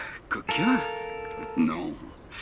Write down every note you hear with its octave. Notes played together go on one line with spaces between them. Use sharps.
A4 A#4 F5